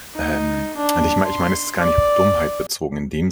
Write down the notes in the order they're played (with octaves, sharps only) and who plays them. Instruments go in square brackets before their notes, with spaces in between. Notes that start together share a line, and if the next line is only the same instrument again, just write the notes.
[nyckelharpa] D#4
D4
C6
D5